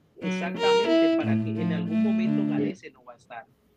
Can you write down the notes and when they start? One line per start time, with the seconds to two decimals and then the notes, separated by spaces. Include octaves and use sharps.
0.22 F#3
0.58 A#4
0.88 E4
1.24 A2
1.56 F3
1.89 A3
2.24 D3